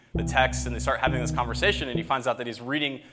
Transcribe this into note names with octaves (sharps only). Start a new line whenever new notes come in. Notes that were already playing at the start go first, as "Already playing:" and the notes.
C2 B2 E3
C2 B2 D#3
E3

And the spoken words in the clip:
the text, and they start having this conversation, and he finds out that he's reading